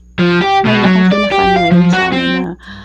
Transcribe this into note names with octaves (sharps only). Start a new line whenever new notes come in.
F3
G4
B2
F#3
D5
G4
F5
F3
F#4
C4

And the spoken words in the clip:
mayroon akong fina-fan ngayon sana na